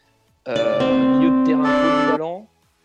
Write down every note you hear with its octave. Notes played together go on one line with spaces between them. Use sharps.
D5
C4
D4 A4 D5